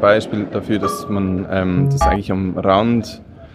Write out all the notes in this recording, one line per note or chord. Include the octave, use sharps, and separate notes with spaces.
G#4 D5 D6
C#3
C2 E5 G#5 D6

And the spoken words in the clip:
Beispiel dafür, dass man ähm, das eigentlich am Rand